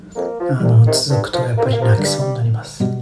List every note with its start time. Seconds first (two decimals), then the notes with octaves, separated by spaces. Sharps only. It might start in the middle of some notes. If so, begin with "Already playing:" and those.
0.16 F2 A#3
0.40 F3
0.63 C2
0.87 C3 D#3
1.10 G2
1.34 F3
1.58 F2 A#3
1.65 C4
1.72 A#3
1.81 C3 F3 A#4
2.04 G2 G3
2.20 G3